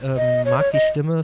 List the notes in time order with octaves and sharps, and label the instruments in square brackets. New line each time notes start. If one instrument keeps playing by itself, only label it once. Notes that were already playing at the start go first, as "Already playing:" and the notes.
[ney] D#5
C#5
C#5
D#5